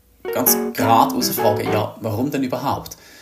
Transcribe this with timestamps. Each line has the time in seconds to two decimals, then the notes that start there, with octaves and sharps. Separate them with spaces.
0.25 F#4 A#4
0.47 A#3 F#4 G#4 D5 G#5
0.80 C4 A4 D5 F5 A#5 B5
1.20 G3 E4
1.37 A#2 F#4 A4 G#5
1.66 F#2 D#4 G4 A4 F#5 C6